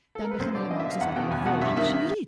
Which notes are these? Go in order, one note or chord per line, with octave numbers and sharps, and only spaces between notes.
A4
A#4
B4
F#2 C5
D3 D5
F#2 D#5
E5
D3 F5
E2 F#5
B2 G5
E2 G#5
B2 F#5
G2 E5
D#3 E5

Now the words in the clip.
dan begin hulle maak soos wat hulle wil. Absoluut.